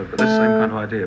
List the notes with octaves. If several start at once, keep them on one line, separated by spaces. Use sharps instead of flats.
A3 A4